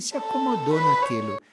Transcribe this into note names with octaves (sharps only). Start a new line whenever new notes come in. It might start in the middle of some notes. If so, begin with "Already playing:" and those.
A4
B4
C#5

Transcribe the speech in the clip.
se acomodou naquilo,